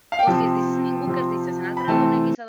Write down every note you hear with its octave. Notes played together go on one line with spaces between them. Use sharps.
F5
G5
C3 F3 C4 A5
C3 F3 C4
B5
C3 E3 A3 C4 A5